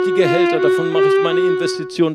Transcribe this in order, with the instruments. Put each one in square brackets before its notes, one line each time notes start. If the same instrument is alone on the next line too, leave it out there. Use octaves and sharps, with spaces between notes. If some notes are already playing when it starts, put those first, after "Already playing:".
Already playing: [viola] F#4
F4
F#4
G4
F#4